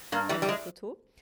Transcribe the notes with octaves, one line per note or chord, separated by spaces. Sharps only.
G2 A#3
E3 G3
G3
G#3